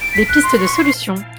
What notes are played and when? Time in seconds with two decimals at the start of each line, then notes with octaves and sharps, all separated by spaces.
0.01 D7
0.13 B6
0.29 F#6
0.43 C6
0.58 C#6
0.76 C7